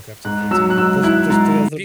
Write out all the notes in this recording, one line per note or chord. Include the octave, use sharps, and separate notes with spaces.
G#2 F#6
F#3 E6
F#6
G#2 E6
E4 F#6
G#2